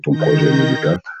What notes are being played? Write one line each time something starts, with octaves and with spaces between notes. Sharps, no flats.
D#3 G6 A#6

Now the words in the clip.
ton projet musical.